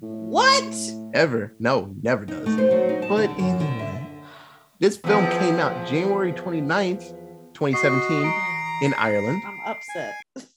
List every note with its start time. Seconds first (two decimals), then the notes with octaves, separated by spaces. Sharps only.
0.02 A2
2.28 D#4
2.46 A3
2.58 C5
2.71 F#3
2.89 D#4
3.02 A5
3.17 D3
3.39 F#2
3.60 D3
3.79 E5
5.04 E2 F3
7.73 F#4 D#5 C7
8.24 A#5 D7
9.89 G#5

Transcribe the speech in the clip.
what? Ever. No, never does. But anyway, this film came out January 29th, 2017 Damn. in Ireland, I'm upset.